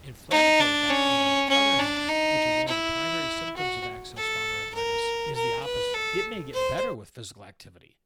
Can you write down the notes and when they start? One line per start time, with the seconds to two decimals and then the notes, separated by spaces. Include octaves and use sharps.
0.31 D#4
0.60 D4
0.90 C#4
1.49 C#4
1.79 D4
2.08 D#4
2.68 E4
3.57 F#4
4.16 A4
4.75 A#4
5.35 A#4
5.64 B4
5.94 A4
6.53 C5